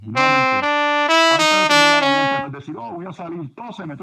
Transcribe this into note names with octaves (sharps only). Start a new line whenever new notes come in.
C4
D4
E4
D#4
D4
C#4